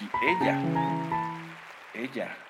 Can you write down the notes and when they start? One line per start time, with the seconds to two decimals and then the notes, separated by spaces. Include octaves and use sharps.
0.14 B5
0.27 A#5
0.41 C#3 G5 A5
0.63 E3
0.75 G#5 A#5
0.88 E3
1.11 A5 B5